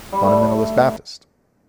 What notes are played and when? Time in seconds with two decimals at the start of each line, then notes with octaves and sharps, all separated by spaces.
0.12 G3
0.23 A3